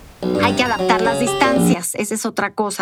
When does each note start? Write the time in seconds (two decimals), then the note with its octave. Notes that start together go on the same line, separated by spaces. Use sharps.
0.23 B1
0.35 G2
0.48 C3
0.66 A#5
0.79 F#3
1.05 C#3
1.27 G4
1.44 A#2
1.56 A#1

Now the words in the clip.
Hay que adaptar las distancias, esa es otra cosa.